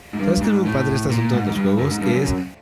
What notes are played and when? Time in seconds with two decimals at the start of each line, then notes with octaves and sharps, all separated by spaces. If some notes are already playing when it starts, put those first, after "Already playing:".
0.14 G#2
0.19 G2
0.41 G#2
0.65 A2
1.10 A#2
1.32 G#2
1.47 G#2
1.55 G2
1.78 F#2
1.90 G#2
2.01 G2
2.12 F#2
2.23 F#2